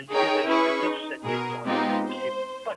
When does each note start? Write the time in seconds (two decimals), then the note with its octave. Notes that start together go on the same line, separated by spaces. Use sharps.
0.12 D#4 G#4 A#4 C#5 G5
0.47 C#4 E4 G#4 B4 B5 C#6
0.83 D#4
1.22 B2 G#4 A#4
1.64 G#3 B3 C4 D#4 F4 G4
2.08 C5